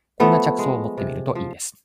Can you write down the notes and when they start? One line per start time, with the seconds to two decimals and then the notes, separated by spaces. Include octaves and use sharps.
0.20 F3 A3 B3
0.59 G#3
0.98 C3
1.35 F3